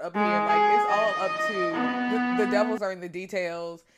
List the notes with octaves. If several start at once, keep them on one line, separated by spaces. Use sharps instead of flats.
G#3
G#4
D#5
B3